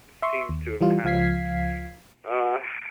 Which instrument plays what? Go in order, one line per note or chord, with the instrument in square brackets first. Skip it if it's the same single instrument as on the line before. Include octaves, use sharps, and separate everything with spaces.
[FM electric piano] E5 C6 C#6
D#2
E3 G3 F4
C#2 F3 F5 G#6 B6 C7